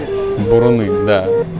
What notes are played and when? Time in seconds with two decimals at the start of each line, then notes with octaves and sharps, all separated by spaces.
0.06 G4
0.46 A#4
0.81 G4
0.86 G#4
1.25 A#4